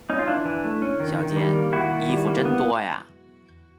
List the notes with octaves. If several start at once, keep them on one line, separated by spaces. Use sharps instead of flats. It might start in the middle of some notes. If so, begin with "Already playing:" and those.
C#4 D#4
F4
E3 D4 E4
E3
A3
C#4
D#3
D#3
G3
A#3
D#3 E4 F#4
D#3
G3
A#3
B3